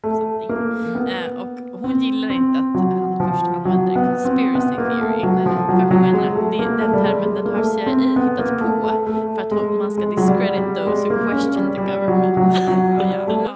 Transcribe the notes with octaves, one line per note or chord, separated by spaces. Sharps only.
A3
A#3
B3
C4
C4
F#3
F3
F#3
B3
C4
B3
A#3
A3
F#3
F3
F#3
F#3
G#3
A3
A#3
A3
G3
G#3
G#3
A#3
A3
C4
B3
A#3
A3
A3
A3
G#3
G#3
F#3
G3
G3
G#3
A#3
C#4
G3
G3
F#3
F#3
F#3
G3
A3